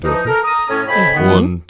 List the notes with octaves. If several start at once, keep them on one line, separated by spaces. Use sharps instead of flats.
E3 F3 D#4
A4 A#4
A#5 D#6
A2 C#4
F2 C#3 D#5 G5 G#5 B5
D#3 B3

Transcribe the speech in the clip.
dürfen. Und